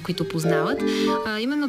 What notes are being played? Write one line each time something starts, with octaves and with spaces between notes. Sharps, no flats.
G4
F4 G4 A4 D5 D#5 F5
G#3 B3 D4 G4 A4
A4 D5 A#5 D6